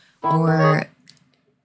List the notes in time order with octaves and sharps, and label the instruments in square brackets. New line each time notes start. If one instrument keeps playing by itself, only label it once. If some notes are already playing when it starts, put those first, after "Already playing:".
[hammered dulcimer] D#3 [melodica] E4
[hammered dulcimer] D#3
[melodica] G#4 C#5